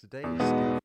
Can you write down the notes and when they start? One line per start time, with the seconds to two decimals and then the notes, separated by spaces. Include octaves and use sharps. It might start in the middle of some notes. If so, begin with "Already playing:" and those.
0.24 E2
0.39 B2 G#3 B3 D#4